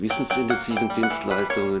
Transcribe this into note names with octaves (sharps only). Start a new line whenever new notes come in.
F#3 G5
F#3 G5
A#3 F#5
E3
G5
G3
F#5
E3
G3 B4
A#3 C#5